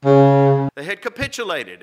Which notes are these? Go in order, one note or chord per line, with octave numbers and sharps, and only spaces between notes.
C#3